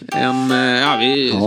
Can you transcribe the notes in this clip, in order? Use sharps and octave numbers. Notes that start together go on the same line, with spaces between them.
G4
D5 F#5
G4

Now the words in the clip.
En, eh, ja, vi Ja.